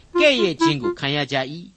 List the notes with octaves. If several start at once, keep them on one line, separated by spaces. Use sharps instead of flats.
F4
F4
E4
F4